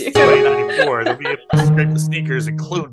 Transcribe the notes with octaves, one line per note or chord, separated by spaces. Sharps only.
F#4 G#4
D#3